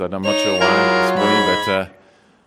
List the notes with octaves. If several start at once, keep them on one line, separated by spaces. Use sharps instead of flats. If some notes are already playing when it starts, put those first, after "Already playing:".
D#4 C#5 F7
F#3 E4 F4 G#4 A#4
G#2 B5 G#6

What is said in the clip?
I'm not sure why this morning, but uh,